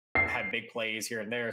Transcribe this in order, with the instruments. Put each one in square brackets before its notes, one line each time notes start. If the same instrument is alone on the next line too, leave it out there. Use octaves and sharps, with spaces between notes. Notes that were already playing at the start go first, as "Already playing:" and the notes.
[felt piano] C7